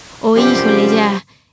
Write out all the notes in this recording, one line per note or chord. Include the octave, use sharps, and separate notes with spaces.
F#2 C3 F3 G3 G4 C5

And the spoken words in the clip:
o híjole, ya,